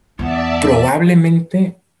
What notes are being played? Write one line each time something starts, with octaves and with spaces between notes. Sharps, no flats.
E2 B3 D5 E5 A5